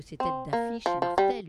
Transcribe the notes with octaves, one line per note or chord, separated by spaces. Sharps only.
C4
A#3
F3
F3
G3